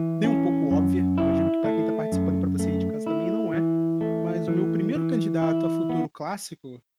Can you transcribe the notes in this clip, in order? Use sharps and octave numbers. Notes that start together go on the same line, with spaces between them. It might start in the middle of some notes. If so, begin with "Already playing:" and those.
Already playing: E3 E4
C#4
F#2
E4
A3
F#2
A3
E4
E3
A3
E3
E3
E4
B3